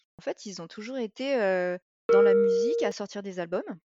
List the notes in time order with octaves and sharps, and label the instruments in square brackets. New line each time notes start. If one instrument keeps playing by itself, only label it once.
[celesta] A#4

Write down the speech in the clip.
En fait, ils ont toujours été euh, dans la musique à sortir des albums.